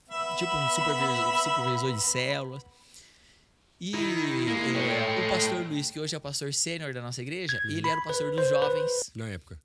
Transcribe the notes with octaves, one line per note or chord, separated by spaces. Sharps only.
B3 E5 B5
D#3 E4
G#3 A#3
A3 C#5 G5
G#6
B5
B4
C5
B4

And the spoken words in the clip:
tipo um supervisor, supervisor de células. E é, o pastor Luiz, que hoje é pastor sênior da nossa igreja, Uhum. ele era o pastor dos jovens Na época.